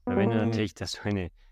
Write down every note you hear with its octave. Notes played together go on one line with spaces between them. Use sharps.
B3
G3
A#3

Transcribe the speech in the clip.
Weil wenn du mhm. natürlich das so, eine,